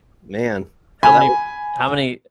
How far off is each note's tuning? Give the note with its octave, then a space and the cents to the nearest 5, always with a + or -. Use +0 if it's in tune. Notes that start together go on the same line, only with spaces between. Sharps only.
G#5 +5 B5 +0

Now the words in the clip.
man. How So many? was- How many?